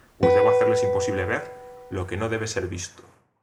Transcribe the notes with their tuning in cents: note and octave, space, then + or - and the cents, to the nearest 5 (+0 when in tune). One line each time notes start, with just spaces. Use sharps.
B4 +0 F#5 +45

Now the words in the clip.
pues debo hacerles imposible ver lo que no debe ser visto.